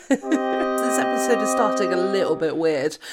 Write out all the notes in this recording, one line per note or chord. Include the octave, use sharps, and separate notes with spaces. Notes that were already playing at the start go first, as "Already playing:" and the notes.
C4 G4 D#5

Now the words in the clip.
this episode is starting a little bit weird.